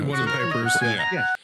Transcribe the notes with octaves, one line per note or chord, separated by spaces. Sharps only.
F#4
A#4
C#5
D#5
F#5
G#5
A#5
F#5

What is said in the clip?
one of the papers, yeah. Yes,